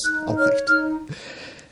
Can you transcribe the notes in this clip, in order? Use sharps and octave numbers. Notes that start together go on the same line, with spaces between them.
D#4 F#6
C#5 F6
D#4 F6